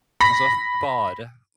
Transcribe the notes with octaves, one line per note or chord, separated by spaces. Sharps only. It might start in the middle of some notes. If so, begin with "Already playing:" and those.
B5 A#6 B6